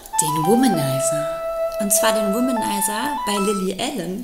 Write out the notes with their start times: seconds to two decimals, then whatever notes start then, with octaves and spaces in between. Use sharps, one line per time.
0.13 A5
0.28 B5
0.44 G5
0.60 G5
0.74 E5
1.96 E5
2.57 A5
3.18 B5
3.37 E6